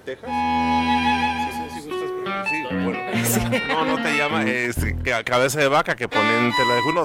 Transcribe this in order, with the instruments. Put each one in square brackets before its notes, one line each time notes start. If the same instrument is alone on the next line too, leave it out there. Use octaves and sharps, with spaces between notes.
[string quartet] E2 B3 G#5
[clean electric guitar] F#4
G3
A5
F#2
F#4
A#2
A#4
C4
A#3
A4
A2
[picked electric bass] E1
[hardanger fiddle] D4
B5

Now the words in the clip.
Texas. Sí, si gustas, Sí, bueno. No, no te llama este, cabeza de vaca que ponen tela de no